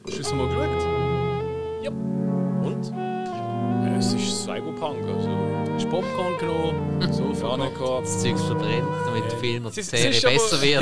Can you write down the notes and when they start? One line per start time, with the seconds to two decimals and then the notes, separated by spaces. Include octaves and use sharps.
0.24 E2 C3 F3 G#4
1.40 A4
1.78 C#3 F#3 A3
2.94 F#4
3.32 A#2 G3 B3 F4
3.71 F#4
4.09 G#4
4.48 G#4
4.87 G#2 D#3 G3 A#3 A4
5.25 A#4
6.02 C5
6.40 F2 D3 G3 A#3 A#4
6.78 A4
7.17 A#4
7.94 G#2 D#3 F#3 A#4
8.32 B4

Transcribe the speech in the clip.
Hast du es mal geschaut? Ja. Und? Es ist Cyberpunk, also Hast du Popcorn genommen? Sofa ja, nicht gehabt. Das Zeug verbrennt, damit der Film oder die Serie besser wird.